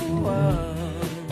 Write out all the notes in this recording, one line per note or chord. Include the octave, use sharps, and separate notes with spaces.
E2
G#2
A#3
D3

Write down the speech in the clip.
话。